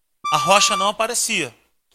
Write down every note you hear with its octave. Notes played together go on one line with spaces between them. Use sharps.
D6
D6